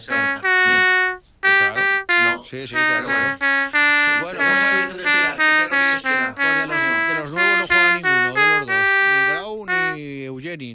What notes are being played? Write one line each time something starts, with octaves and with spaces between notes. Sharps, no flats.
C#4
F#4
G4
G4
F4
D#4
C#4
C#4
D4
C#4
D4
D#4
C#4
C4
C#4
E4
F4
F4
F#4
G#4
G4
F#4